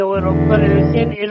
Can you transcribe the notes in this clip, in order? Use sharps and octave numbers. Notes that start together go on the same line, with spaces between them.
E2 D3